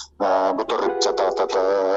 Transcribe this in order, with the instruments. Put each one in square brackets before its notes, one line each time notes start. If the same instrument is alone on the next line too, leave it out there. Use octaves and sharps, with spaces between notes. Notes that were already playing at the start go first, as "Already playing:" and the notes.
[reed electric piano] C#5 D#5 E5 G5 G#5
F4 G4 G#4 B4 F#5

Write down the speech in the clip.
көтөрүлүп жатып атат